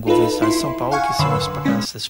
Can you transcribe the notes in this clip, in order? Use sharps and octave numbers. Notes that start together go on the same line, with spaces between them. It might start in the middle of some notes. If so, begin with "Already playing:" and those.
D#4 F4 A4 B4
E4 C6
F5 F#5 G#5 C#6
F#2 D3 B4 C6 E6
G#3 C#4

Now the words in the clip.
governo do Estado de São Paulo, que são as praças